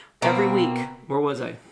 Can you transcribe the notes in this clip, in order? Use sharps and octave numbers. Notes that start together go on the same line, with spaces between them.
B2 A#3 C4